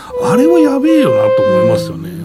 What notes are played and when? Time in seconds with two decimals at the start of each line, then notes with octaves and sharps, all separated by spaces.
0.12 B4
0.87 C5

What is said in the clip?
あれはやべえよなと思いますよね。